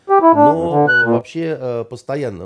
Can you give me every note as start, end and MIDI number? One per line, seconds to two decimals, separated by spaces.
0.10 0.19 67
0.22 0.32 64
0.36 0.51 62
0.53 0.65 41
0.69 0.86 50
0.88 1.01 90
1.03 1.16 46